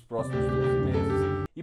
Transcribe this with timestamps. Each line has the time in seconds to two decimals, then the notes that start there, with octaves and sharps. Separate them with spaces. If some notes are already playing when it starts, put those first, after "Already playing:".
0.18 C3 D5
0.33 D2 G4
0.48 C3 G4
0.64 D2 G4
0.79 F#2
0.94 F#1 A4
1.09 D3 G4